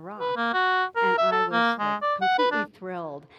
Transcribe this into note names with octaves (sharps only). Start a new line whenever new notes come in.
B4
A#3
F#4
A#4
E5
A4
A#3
G#3
D5
F#5
B4
D4